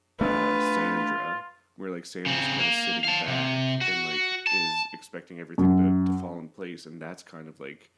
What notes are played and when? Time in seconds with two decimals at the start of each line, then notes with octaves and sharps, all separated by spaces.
0.21 A3 D4 F4 B4
2.26 C#3 C4
2.59 A#3
3.04 F5 A5
3.28 C3
3.81 F#4
4.47 A5
5.58 F#2